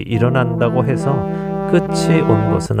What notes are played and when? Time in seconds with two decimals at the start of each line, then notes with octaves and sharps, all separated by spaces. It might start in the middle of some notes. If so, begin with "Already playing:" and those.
0.12 E3 A#3
0.56 A3
1.00 G3
1.82 D3
1.88 E3 G3